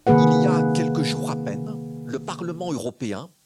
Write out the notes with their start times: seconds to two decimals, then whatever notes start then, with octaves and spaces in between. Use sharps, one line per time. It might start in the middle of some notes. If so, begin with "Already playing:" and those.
0.07 C3 D#3 A#3 G#4 B4 F#5